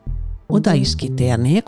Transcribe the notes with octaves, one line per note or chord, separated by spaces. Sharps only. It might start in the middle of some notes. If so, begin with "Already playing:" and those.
E1
D#3
G3
D#2
C3
F#2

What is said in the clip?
oda is kitérnék,